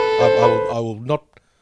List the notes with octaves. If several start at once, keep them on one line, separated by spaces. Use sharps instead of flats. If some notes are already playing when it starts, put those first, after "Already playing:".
Already playing: A4 B4
C5
B4